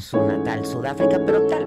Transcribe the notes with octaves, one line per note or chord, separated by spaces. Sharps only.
G#2 E3 A3 C#4 C#5
G#2 E3 A3 C#4 C#5
A4